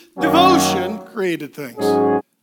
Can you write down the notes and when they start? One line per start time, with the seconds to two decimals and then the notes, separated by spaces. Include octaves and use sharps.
0.18 F#2 D#3 F#3 A#3 C#4
1.76 G#2 F#3 C#4 G#4